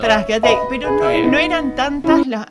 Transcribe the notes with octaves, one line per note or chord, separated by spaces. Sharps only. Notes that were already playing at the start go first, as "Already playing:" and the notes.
C#5 E5
B4 D#5
G#4 B4
E4
B3 D#4
C#4 E4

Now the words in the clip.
atrás, quédate. Pero no, no eran tantas las.